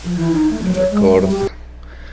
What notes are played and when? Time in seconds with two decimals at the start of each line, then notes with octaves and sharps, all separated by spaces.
0.05 F3
0.17 E3
0.33 D#4
0.50 A3
0.62 F#3
0.75 C#5
0.91 G#3
1.06 E5
1.19 G3
1.31 G4